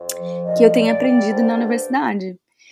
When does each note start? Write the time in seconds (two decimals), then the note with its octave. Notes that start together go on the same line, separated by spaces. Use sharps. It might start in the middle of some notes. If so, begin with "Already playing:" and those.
Already playing: F2
0.18 F3
0.45 A#2 D#5
0.74 A#2
0.88 D5
1.03 G3
1.30 D3 C5
1.59 G2